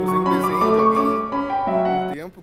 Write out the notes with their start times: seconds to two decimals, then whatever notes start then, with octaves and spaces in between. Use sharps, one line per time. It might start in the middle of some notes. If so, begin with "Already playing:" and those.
Already playing: F#3
0.08 C#6
0.26 C#4 B5
0.44 D6
0.61 A3 D6
0.79 C#6
0.96 C#4 D6
1.32 C#4 B5
1.50 G5
1.67 F#3 E5
1.85 F#5